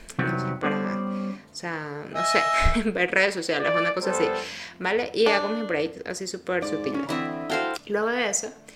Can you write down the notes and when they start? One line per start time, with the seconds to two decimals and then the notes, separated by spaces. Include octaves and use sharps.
0.19 C3 D#3 F#3 G3 B3 C4
0.63 G3 B3 C#4 G4 C5 D5
2.14 D#5 E5 G#5
3.60 D5
4.01 G3 B3 A4 C5
5.26 D4
6.62 G#2 D5
6.94 C#4
7.09 D3 E3 C4 E4 D#5 E5
7.50 E4 F#4 A4 C5 F5 G5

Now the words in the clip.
no sé, para, o sea, no sé, ver redes sociales, una cosa así, ¿vale? Y hago mis breaks así súper sutiles. Luego de eso,